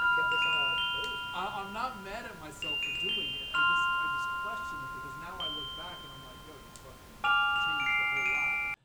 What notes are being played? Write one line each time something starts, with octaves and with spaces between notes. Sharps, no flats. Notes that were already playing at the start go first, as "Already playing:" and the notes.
Already playing: B5 F6 F7
F7
D#7
F7
G7
F7
D#7
F7
G7
C6 F6 F7
G7
G#5 D6 F6 F7
F7
D7
C7
D7
D#7
D7